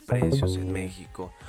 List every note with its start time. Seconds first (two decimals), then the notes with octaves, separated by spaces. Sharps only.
0.12 B2
0.22 E2
0.32 C#3
0.42 F#2